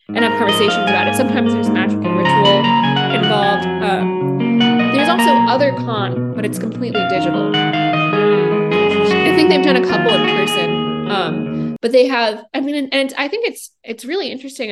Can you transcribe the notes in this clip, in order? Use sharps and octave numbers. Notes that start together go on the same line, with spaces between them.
G#2
A#4
G#2
F3 D#5
G#2 F5
G#2 G#5
A#3
G#2
A#3
G#2
G#2
F3
C#3 A#5
A#3 B5
F#3 A#5
C#3 G#5
F#5
F#3
F5
F#3 F#5
F2 G#5
F#3
F#3
F#3
C#3
A#3
B1 F#5
B1 D#5
A#3 G#5
A#3 A#5
B1
B2
B2
B2
B2
B1
B1
B2
F#2 F5
D#3
G#3
D#3 F#5
D#3 F5
D#3 D#5
D#3 G#4
B3
G#3
F#2 G#4
G#3 G#4
F#2 F#4
F#3
F#3
F#3
D#2 F4
D#2 G#4
F#4
D#2 G#4
D#2 G#4
D#2
D#2
F#3
D#2
D#2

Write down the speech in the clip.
and have conversations about it. Sometimes there's magical ritual hmm. involved. Mm. Um, there's also other con, but it's completely digital. Mm, interesting. I think they've done a couple yeah. in person. Um, but they have, I mean, and, and, I think it's it's really interesting.